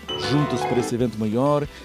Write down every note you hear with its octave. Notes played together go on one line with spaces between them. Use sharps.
D2 E6 F#7
B3 F4
F#4 E5
F#5 G#5 C7
G#1 G4 A4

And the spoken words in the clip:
junta-se para esse evento maior?